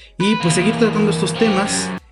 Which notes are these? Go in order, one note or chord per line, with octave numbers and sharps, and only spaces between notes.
B4
E3 A#3
F3 G4
F#2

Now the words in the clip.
Y pues seguir tratando estos temas